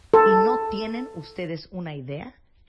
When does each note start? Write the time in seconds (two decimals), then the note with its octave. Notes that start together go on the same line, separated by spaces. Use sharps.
0.14 A4